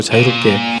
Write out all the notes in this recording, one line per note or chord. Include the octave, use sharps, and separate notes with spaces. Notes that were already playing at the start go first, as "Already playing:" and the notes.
A#2